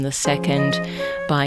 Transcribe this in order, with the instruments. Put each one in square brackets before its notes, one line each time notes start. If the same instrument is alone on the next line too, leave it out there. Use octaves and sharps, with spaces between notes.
[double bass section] F3 [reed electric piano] C#4 G#4 C5
[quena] D#5
C#5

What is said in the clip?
II by